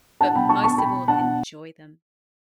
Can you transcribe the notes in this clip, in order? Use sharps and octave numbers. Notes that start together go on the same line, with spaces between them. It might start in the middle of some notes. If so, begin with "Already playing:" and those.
D4 F#5 A5
B2 G5 B5
D4 A5 C#6
B2 A5 C#6
B2 G5 B5
B2
D4 F#5 A5
B2